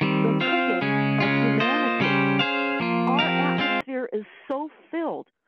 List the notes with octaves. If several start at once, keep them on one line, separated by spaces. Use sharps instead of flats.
D#3 G3 C4
C4 F4 C5 F5
C#3 G#3 C#4
C#3 G#3 C#4 F4
A#3 F4 C5 D#5
C#3 G3 C#4 G4 C5
C#4 G#4 C5 F5
F3 A#3 F4
F3 C4 G4 A#4 F5
G#3 C4 F4 C5 F5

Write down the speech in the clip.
the cooking of humanity? Our atmosphere is so filled